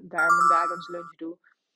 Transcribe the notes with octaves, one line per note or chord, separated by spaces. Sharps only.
F6
D6
E6